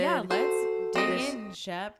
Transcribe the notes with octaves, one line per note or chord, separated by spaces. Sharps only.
F#4 A4 C5
C4 D#5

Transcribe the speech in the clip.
yeah, let's dig this- in, Shep.